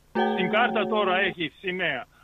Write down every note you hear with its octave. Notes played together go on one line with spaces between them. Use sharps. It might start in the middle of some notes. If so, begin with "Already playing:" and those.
A3 F#4 G#4 C#5 F#5 G5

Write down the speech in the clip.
Στην κάρτα τώρα έχει σημαία